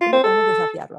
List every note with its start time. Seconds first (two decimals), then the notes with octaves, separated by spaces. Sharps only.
0.01 F4
0.13 C4
0.24 A4